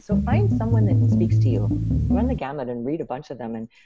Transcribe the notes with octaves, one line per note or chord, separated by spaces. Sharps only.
D2 G3
A2 A3
A1 B3
A2 C4
D4
A2 C4
B3
A1 A3
A2
A1 C4
A1 D4
D2 C4
D2 B3